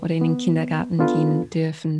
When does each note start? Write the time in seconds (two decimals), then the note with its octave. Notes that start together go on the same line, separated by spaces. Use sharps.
0.21 B3
0.99 B3 D4 F4 A4 B4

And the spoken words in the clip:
oder in den Kindergarten gehen dürfen